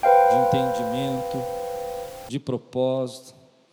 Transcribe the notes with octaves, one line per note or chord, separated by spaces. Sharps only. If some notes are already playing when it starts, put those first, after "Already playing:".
B4 C5 F5 G5